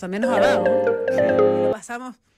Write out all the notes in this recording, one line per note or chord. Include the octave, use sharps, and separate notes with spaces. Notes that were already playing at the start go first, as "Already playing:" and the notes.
G#2 G3 A#3 D4 C5
D5
C5
C5
A#4
G#2 F3 C4 C5
D5
C5
G#4